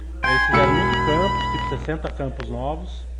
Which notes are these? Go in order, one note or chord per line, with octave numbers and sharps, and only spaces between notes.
G5 G#5 C6
E1 B5 E6 C#7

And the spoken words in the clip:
eles fizeram muito campos, tipo 60 campos novos,